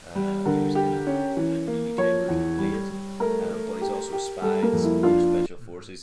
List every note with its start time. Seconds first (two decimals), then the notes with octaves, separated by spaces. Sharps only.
0.15 G3
0.45 D3 A#4
0.75 G4
1.07 C#4
1.37 E3
1.68 A#3
1.98 F3 C#5
2.28 E2
2.58 G3
2.90 G3
3.20 A3 A#4
3.51 A3
3.81 G4
4.12 G4
4.42 G3 A4
4.63 A#3
4.73 F2
4.83 E4
5.03 D4 F4